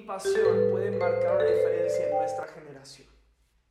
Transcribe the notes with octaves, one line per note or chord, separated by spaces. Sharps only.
G4
A4
A2 G3 B4
B4
C5
D5
A4
B4
C5
D5
C5
D5
G5